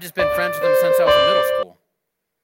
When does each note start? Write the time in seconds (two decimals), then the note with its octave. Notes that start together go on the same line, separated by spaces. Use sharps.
0.19 D5
0.62 C5
1.07 C5 D5